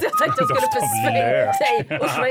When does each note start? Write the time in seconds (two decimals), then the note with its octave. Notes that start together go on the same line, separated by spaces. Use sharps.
0.13 D#6
0.28 D#6
0.36 E6
0.43 D#6
0.58 A5
0.73 G#5
0.92 G5
1.12 F5
1.31 D#5
1.46 G5
1.62 G#5